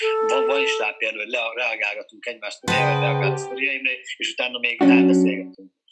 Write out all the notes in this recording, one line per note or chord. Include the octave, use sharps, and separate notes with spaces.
A4
C#3 B4 C5 D#5 F#5 G5 A5
G4
F#3 C#4 D4 F#4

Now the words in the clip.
van, van is rá például, hogy le, reagálgatunk egymás sztoriával, vagy reagál a sztoriaimra, és utána még elbeszélgetünk.